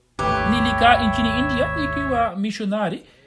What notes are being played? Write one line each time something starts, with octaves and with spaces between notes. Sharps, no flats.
G#1 D#2 A3 G4 B4 C#5 E5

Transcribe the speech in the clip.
nilikaa nchini india nikiwa mishonari